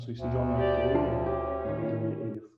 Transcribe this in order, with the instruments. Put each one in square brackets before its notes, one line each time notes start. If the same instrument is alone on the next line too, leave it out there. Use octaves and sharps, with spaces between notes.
[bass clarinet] D2
[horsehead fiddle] G4 D5
[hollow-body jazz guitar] F2 F4 A5 [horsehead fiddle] C#4
[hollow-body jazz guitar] G4
A2 D#3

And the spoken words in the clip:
suicídio aumentou, ele, ele,